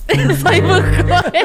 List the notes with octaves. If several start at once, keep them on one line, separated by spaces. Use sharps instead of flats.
C#3
G2 D#3
G1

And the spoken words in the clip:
Saímos correndo.